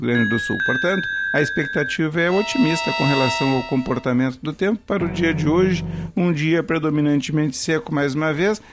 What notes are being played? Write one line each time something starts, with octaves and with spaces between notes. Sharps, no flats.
G#6
G6
E5 A#5
F#1 E3 F#3